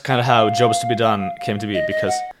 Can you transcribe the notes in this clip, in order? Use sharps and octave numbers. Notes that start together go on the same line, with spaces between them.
F#5
F5
D#5
D#5
F#5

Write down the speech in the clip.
kind of how jobs to be done came to be because